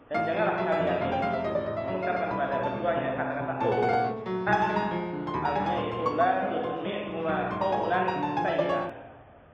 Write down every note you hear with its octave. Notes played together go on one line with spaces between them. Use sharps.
A1 F5
F3
F#3 E5
E5
F2
D#5
F1 F5
G5
F1 F5
E5
A1 D#5
D5
A2 D#5
E5
F#3 E5
F5
A3
F5
C2 B5
B2 B5
A5
C#2
C3
C3
C3
A#2 A5
F#5
A#3 F#5
F5
F#5
A3
F#3
C2
G#5
A5
G#3
A#5
F3
D3
C6
D#2 B5
A#5
G3 G#5
G#5
A#2 C6
C6
B3
C#6
C4 C#6
G#3
E3 C6
G#3
B1
B1
G#2 C6
A#5
A3 G#5
A#5
F#3 C6
A#5
D3
A5
F3 G#5
E5
F3 D5
C#5